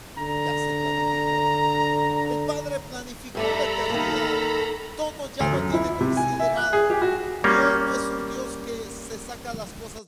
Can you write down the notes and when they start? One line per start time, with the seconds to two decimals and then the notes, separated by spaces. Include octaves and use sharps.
0.18 D3 A#5
3.35 G2 A3 D4 A4 A#5 B5
3.90 D#3 A#3
5.40 D2
5.52 F#2
5.73 E4
6.00 C3
6.17 G#5
6.40 E5
6.57 F#6
6.73 G#4
6.90 G4
7.02 F#4
7.44 G3 A#3 C#4